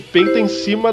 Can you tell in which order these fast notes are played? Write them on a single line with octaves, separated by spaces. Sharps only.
E4 G4 C5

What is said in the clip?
penta em cima